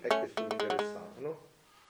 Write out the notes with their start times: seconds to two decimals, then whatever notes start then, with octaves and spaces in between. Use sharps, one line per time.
0.11 A3 C#4
0.37 A3
0.51 A3
0.60 G#3
0.70 F#3
0.79 G#3